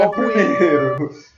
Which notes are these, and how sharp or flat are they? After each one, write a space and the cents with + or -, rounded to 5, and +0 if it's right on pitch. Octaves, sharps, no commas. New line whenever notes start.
D5 -20